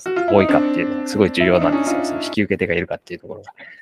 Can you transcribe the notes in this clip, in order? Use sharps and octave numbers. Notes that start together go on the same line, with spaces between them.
F#4
F4
E4
D#4
C4 D4
E4
D#4
D4
C#4 D#4
D#4 F4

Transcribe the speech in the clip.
多いかっていうのがすごい重要なんですよ。その引き受け手がいるかっていうところが。